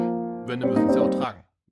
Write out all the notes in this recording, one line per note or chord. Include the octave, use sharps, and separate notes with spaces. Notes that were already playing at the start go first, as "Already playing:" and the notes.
Already playing: F3 A#3
G3 C4
A#3 D#4
G3 C4
G3 C4